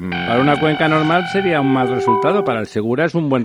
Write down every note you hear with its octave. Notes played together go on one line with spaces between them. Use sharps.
F#5 G5
G4
B5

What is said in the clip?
mm, Para una cuenca normal sería un mal resultado, para el Segura es un buen